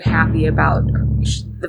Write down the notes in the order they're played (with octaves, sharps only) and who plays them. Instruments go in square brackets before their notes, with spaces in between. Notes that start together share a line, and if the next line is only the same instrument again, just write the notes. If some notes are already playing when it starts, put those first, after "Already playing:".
[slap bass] C#2 A2 C#3 F#3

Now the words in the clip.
happy about the